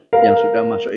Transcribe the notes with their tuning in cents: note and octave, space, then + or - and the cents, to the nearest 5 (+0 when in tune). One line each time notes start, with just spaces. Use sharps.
A#4 +0 F5 +0